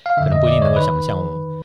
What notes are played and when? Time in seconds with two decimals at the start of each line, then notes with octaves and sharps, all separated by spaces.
0.06 F5
0.17 F2 D3 E5
0.32 D#5
0.47 D5
0.62 C#5
0.76 D#3 B4